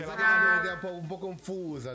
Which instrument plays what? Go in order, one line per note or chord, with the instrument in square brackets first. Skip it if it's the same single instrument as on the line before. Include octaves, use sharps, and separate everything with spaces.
[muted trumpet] A3